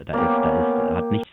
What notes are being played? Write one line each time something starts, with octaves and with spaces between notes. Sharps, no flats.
A#3 B3 C#4 G4